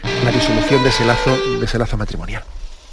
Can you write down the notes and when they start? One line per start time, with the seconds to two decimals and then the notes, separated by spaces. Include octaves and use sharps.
0.04 B1 G4
0.31 D4 D#4
0.69 B4 B5
0.85 A4 B4
1.28 G4